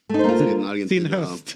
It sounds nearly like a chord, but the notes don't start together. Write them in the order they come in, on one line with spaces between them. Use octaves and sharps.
A3 D#4 C5 A#3 F4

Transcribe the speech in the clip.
Sin, Sin höst.